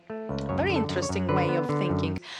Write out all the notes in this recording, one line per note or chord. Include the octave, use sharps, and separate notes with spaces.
A3
C#2
F#2 C#5
D3
A4
F#2
C#5
F#2
D3 B4
B3
D3
F#2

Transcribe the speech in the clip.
Very interesting way of thinking.